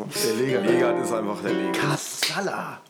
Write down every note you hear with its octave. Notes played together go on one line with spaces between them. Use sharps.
G#3 A#4
G4 D5
F3 D#4 A#4 A5
G3 E4 F#4 C5
D3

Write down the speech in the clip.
Der Legert. Legert ist einfach der Legert. Kasala!